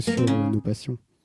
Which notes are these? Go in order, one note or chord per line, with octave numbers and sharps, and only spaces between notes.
A#3
C4
C#3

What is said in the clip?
sur euh, nos passions